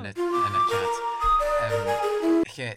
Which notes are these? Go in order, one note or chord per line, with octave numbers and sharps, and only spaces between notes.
F4
D6
A#4
A#5
D#6
D5
A#4
G#5
G#4
E4